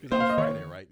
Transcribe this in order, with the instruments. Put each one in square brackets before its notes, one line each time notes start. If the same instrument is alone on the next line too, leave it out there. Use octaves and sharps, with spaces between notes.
[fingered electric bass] A#3 [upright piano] C5
[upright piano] F5
D#5
[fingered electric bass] D#3 [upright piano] C#5